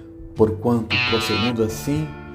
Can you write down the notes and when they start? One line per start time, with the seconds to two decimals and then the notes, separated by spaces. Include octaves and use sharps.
0.92 B2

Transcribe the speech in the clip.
porquanto, procedendo assim,